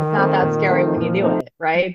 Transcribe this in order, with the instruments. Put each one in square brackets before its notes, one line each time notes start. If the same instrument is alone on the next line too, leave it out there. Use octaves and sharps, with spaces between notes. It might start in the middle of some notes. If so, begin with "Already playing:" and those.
Already playing: [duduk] D#3
[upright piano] A3 C4
A#2
A3 C4 D#4
[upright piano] A#2 [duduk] F3
[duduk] F3 [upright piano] A3 C4 D#4